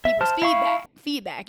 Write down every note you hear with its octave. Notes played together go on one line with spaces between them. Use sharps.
E5
C5 A5 F6
E4 F5 C#6